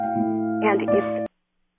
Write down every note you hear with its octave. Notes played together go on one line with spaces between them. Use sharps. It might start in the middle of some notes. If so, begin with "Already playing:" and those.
Already playing: A2 F5 G5
A2
A2 D5